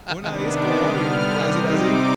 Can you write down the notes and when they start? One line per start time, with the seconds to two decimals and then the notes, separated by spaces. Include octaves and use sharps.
0.16 C3 D#3 B3 D4 D#6
0.47 D6
0.77 D3 G3 B3 F6
1.37 C3 G3 C4 D#4 D#6
1.67 D6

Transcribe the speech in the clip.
una disco móvil, puede decir así.